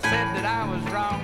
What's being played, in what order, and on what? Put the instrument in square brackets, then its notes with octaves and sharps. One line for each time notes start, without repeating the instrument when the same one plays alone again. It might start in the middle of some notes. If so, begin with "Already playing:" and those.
[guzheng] A2 G#5 B5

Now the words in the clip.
said that I was wrong,